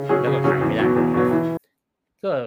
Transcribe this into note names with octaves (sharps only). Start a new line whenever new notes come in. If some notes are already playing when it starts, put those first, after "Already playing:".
Already playing: C#3
F#3 C#4 G#4
C#3
F#3 C#4 G#4
E2
B2 F#3
E2
B2 F#3
E3